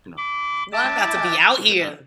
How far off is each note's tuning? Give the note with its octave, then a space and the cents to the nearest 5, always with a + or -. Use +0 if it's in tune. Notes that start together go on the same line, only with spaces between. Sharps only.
B5 +35 D6 -20
E5 -20 A5 +0 D6 +5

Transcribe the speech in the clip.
No. Why He got to be out here.